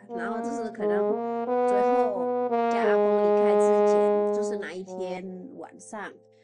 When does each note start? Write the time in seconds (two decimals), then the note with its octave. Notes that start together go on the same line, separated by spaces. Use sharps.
0.11 A#3
0.80 G#3
1.13 A#3
1.47 B3
2.16 B3
2.50 A#3
2.84 G#3
4.88 F#3